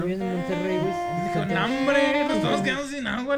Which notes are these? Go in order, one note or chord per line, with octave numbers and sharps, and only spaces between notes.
A#3
C4
D4
D#4
F4
A#3
C4
D4
D4
D#4
F4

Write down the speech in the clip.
vivían en Monterrey, güey. Dijo, no, hombre, nos estamos quedando sin agua.